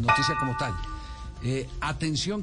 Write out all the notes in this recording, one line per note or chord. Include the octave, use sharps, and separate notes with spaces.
A5 D6 F#6 A#6 D#7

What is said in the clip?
noticia como tal. Eh, atención